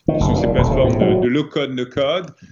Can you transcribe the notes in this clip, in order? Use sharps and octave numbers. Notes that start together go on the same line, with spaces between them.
D#3
F#1
A#2
D#1
C3
A2
F#3